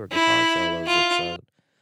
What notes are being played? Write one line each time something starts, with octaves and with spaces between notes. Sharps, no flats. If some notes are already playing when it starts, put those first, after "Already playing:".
E4
F4